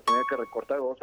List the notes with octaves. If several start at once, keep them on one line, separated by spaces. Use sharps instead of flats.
C#6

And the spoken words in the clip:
tener que recortar, vamos